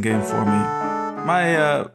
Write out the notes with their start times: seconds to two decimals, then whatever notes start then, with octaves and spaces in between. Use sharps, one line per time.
0.10 F#3 A3 B4
0.29 A4
0.45 D3 A4
0.81 G#3 D4
1.16 D3 G#4
1.35 F#5
1.52 G#3 D4 B4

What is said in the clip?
game for me. My uh,